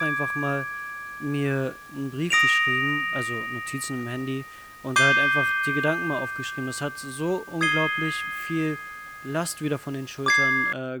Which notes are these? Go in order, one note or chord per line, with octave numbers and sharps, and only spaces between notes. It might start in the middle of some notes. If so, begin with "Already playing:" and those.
Already playing: D6 G#6 D7
D#6 A#6 D7 F7
D6 G6 C7 D#7 G7
D#6 G#6 C7 D#7 G7
D6 G#6 C7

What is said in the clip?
einfach mal mir einen Brief geschrieben, also Notizen im Handy und da halt einfach die Gedanken mal aufgeschrieben. Das hat so unglaublich viel Last wieder von den Schultern äh,